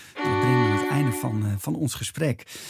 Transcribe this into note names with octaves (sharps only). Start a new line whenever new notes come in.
D4 F#4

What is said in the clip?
dat brengt me aan het einde van, eh, van ons gesprek.